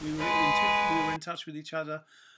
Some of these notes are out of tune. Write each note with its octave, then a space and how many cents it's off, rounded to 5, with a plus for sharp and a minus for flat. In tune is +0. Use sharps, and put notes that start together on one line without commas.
G#3 +0 B4 +0